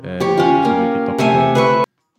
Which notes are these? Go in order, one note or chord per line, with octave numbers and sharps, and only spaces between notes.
G4 C#5
C#4 F4
A#3
C3 A3 E5 G#5
B4 E5 C#6